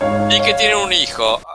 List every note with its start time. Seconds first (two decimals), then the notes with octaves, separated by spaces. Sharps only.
0.01 G#2 G#3 D#4 C#5 F5
0.20 C#5
0.39 C#5 F5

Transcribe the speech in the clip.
y que tiene un hijo.